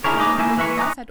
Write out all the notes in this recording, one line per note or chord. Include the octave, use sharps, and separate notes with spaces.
D4 E4 G#4 A#4 C#5
G#3 D#4 B4 D#5 D6
A#3 E4 E5 G#5
E3 B4 E5 C#6
D#5 G#5 A#5 D6 F#6